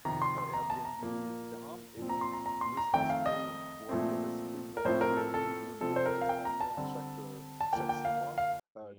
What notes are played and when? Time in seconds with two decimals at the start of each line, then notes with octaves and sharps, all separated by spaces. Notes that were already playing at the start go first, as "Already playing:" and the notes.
0.05 F2 C3 D#3 A#5
0.22 C6
0.38 C6
0.53 A#5
0.70 A5
0.85 A#5
1.02 A#2 F3 A#3
1.97 A#2 F3 C4
2.09 A#5
2.21 C6
2.33 A#5
2.46 A#5
2.61 C6
2.77 A#5
2.93 F2 D#3 A3 C4 G5
3.10 F5
3.26 D#5
3.89 A#2 F3 A3 C4
4.77 A#4
4.85 A2 F3 A3 C4 C5
5.01 A#4
5.17 A4
5.34 A4
5.81 C3 F3 C4 A4
5.96 C5
6.06 A#4
6.21 F5
6.29 G5
6.45 A#5
6.61 A5
6.77 D3 G3 C4
7.61 A5
7.73 D3 F3 A#3 G5
7.89 G5
8.05 F5
8.38 F5